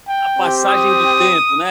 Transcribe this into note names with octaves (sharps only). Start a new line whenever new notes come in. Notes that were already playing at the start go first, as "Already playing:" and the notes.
G5
C4 G4
D#6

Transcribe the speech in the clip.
a passagem do tempo, né?